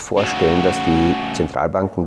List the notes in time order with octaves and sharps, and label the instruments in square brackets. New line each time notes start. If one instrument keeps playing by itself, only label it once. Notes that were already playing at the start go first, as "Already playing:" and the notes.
[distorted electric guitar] C#3 A3 [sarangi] F#4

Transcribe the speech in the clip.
vorstellen, dass die Zentralbanken